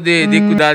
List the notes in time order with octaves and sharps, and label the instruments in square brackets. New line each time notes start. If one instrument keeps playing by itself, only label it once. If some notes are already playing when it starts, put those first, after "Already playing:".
[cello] G#3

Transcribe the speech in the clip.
de, de cuidar